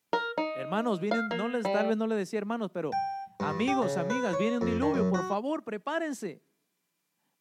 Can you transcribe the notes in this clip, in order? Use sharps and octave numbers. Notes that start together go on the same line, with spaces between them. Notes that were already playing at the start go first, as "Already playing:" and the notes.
A#4
D#4
F5
A#3
G3
G5
G2
G4
C#3
B4
C#5
F2
D#3
F#2
F#4